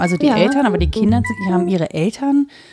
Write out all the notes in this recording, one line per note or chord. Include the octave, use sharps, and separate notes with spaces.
C#6
D4
C5
G5
G#4
D2
A3
G2
B5
F4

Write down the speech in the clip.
Also die ja. Eltern, aber die Kinder, die haben ihre Eltern